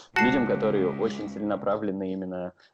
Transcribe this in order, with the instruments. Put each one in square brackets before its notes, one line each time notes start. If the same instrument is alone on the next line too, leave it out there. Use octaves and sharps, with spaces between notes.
[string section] C#2 [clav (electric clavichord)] F#4 [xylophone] A5 C7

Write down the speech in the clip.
людям, которые очень целенаправлены именно